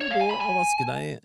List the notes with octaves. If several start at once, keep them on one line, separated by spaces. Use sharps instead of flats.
C#5
F5
G#5
B5
G#5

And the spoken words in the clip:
du gå og vaske deg